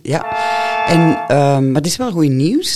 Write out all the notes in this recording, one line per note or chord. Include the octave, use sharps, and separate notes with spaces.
A3 A#3 F5 G#5 A5 C#6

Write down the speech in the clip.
Ja. En, uh, maar het is wel goed nieuws.